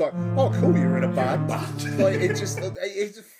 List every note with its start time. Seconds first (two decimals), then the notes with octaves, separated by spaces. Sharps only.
0.15 A2 F3
0.54 F3
1.34 D#3
1.74 A2 D3